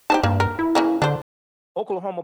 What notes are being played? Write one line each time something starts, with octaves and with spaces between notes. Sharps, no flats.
D#4 G4 C5 A5
G2 A#3
A#4
E4
C#3 E3 A#3
D3 D4 C5